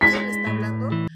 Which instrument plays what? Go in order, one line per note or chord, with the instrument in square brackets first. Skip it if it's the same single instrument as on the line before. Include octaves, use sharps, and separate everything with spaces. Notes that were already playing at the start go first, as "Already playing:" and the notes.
[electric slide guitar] G#3 [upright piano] B6
[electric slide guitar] A2
E3